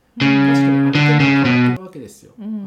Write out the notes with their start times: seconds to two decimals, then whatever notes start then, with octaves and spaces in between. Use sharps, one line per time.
0.21 C#3
0.95 D3
1.20 C#3
1.45 B2